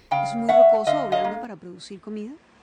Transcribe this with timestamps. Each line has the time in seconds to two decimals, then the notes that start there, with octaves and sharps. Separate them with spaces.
0.11 C#3 F5 G5
0.49 A3 E5 F#5
0.87 D3 D#5 F5
1.12 D#5 F5
1.24 A#3